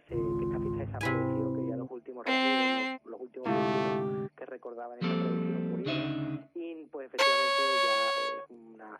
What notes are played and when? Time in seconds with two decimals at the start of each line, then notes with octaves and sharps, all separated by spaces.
0.11 G#1 C#2 F4
1.01 C3 E4 B4 G#5
2.27 C4 C7
3.46 D2 G#2 C3 A3 E4 F4 G4 F5
5.01 F3 G3 A#3 C4 A4
5.85 D2 C#3 D4 D#4 E5
7.19 C#5